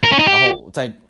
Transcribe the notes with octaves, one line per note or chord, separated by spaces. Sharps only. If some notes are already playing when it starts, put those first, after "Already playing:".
A#4
C#4
D#4
G4